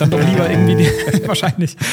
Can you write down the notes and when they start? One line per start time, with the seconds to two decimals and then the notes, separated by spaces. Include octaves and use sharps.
0.12 D3
0.23 C3
0.33 C3
0.44 F#2
0.55 A2